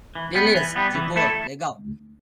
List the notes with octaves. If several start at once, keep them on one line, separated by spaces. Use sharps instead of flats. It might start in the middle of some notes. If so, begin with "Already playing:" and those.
E3
G3 B3
E3
G3 B3
E3
A3 E4 A4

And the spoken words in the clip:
Beleza, de boa, legal.